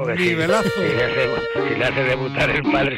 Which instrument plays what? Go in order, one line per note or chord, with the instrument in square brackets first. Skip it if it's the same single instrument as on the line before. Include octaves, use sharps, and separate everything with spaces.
[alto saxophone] A#4 [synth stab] C5 [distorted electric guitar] D5
[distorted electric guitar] C#3 [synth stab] D4 G4 G#4
[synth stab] F#3 D4 D#4 [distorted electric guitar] G#3 F4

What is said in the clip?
Porque Nivelazo. Si, le hace, si le hace debutar el padre